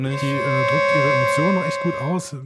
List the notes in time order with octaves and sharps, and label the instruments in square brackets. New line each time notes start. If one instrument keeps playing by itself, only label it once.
[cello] C5 C#5